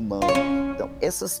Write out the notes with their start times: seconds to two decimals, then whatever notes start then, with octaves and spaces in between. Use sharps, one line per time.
0.22 F4
0.28 C#5
0.35 C#4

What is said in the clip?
não. Então, essas